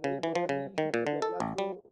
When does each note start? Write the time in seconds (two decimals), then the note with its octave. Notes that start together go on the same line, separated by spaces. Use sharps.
0.04 C#3
0.23 E3
0.35 F3
0.49 C#3
0.78 D#3
0.94 A#2
1.07 D3
1.22 A4
1.40 A1
1.58 G3